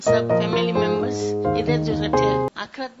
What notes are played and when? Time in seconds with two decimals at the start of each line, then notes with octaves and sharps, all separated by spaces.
0.07 A#2 A#4 D#5
0.29 F3 A#4 D#5
0.53 F3 F4 A#4
0.75 G#2 G#4 C5
0.99 G#2
1.21 G#3
1.44 D#2 C5 F5
1.67 D#3
1.90 D#2
2.13 C3 G#4 C5